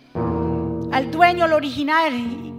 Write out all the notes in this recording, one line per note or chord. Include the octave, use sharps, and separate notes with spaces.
E2 A#2